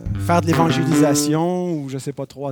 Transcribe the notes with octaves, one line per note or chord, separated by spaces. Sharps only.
G#2
G2
C3
A#2
C3
D3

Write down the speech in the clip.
faire de l'évangélisation ou je ne sais pas trop.